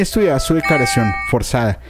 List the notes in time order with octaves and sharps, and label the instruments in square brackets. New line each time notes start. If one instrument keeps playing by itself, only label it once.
[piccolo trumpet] E5
[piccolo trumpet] G5 [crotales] D6 A#6 C#7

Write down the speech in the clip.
estudiada su declaración, forzada.